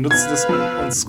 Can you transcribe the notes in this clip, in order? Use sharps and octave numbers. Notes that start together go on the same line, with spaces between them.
B2 B4 F5 G#6
F3 B3 E6